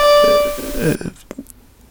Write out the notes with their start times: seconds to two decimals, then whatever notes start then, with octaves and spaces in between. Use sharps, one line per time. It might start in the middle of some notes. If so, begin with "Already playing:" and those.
Already playing: D5